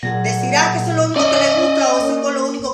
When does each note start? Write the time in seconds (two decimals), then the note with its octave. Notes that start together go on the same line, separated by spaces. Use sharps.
0.03 A#2 F#3 G#4 F#5
1.16 C#4 D5 D#5 A5 E6
1.99 A#3 A#4